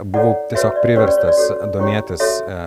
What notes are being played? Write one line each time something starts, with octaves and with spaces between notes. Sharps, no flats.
E4 A4 C#5 D5 F#5
F#4 B4 C#5 E5
D5
C#4 G4 B4 C#5
D5
C#5
D5
F#4 A4 C#5
C#4 E4 G4 C#5
F#4 A4 C#5 E5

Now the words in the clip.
buvau tiesiog priverstas domėtis e,